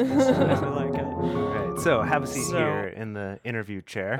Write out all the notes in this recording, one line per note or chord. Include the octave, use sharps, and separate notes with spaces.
A1 G5
A5
G2 D3 F3 G5
E1 C#6
E2 C#3 E3
F1 A5
E2 C#3 F3
C#2 C#6
C#3 F3 D6
F1 C#6
E2 C#3 E3 D6
C#2
C#3 F3 C#6
D2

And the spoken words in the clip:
no, I like it. All right. So have a seat So- here in the interview chair.